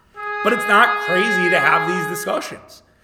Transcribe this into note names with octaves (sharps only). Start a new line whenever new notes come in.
G#4 D#6